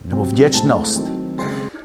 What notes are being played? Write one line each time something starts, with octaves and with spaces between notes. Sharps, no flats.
C3 F#3 C4
A2 G#3 C4 A5
D#3 F#3 C4
C#3 G#3 C4 C6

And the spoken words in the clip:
nebo vděčnost.